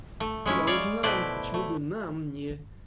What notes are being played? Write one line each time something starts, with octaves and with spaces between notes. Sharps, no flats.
A3
G#3 C#4 E4
C#5 D5 F5
B2 A3 E4 B4 C5 D5
A3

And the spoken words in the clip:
куда уж нам, почему бы нам не